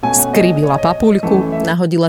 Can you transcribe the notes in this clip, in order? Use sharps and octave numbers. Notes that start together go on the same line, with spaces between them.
B2 A3 C#4 G#5
F#5
D#5
C#5
D#5
F#2 E3 A3
E5